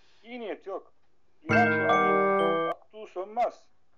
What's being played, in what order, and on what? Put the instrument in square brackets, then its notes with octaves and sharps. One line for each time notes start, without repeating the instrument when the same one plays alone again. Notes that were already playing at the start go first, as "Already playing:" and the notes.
[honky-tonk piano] A2 F6 E7 [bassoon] D#3 [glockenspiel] G6 C7 C#7
[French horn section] G3 [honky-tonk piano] F#5 [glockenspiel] D6 C#7
[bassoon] E3 [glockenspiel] G7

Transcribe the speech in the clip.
İyi niyet yok. İlan Şahin, Aktuğ Sönmez,